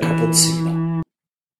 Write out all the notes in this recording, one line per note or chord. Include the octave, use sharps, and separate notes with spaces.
E3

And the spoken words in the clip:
Kapuziner.